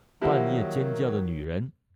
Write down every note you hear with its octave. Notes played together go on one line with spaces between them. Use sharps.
D#3 F3 F#3 A#3 E4 G4 F#5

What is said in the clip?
半夜尖叫的女人